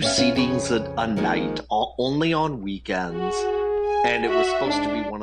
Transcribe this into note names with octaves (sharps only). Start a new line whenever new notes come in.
B3 C#4 G4 D5 E5 F5
C#4 F4 B4 F#5
F2 C#3 B4 C#5
D#3 F3 G#3 A#3
F#4 G#4
G#5
F#4 E5
G#2 D4